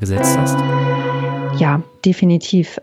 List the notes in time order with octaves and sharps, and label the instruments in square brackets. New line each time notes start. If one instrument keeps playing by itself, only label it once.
[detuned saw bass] C#3 [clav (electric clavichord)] C4 E4 [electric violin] B4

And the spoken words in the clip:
gesetzt hast? Ja, definitiv.